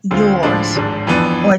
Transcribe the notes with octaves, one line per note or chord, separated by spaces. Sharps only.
D2 D3 G#3 C4 F4
A2 F3 G#3 D4
G#1 G#2 G#3 D4
F2 E3 B3 D4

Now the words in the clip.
yours or